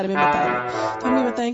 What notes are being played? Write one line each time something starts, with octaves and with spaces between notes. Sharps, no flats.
D3
B2
A2
A2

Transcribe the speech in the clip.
میں بتا رہے ہیں۔ تو ہم یہ بتائیں